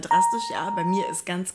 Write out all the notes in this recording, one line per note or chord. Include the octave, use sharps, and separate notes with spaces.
A#5